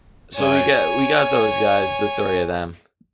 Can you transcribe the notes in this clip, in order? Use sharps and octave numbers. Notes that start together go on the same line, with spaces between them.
C#5 G#5